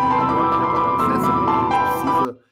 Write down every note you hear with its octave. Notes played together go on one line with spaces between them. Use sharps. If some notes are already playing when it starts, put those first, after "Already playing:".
Already playing: E2 C3 F#3 G5 B5 C6
A5 C6
E6
B5 D6
B5 D6
C6
B5 D6
E2 C3 F#3 A3 C6 E6
B5 D6
A5 C6
G5 B5
B5 D6